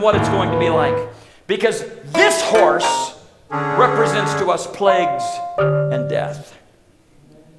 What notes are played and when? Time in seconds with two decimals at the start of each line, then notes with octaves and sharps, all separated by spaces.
0.13 D#2 A2
0.52 B4
2.14 E4
2.55 F3 B3
2.82 C3 G4 A#5
3.51 D3 C#4 D4 G#4
4.87 F5 C6
5.58 D3 G4 D5 D#6 F6